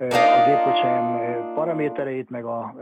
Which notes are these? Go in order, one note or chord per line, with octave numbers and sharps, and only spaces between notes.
A#3 D4 D#4 F4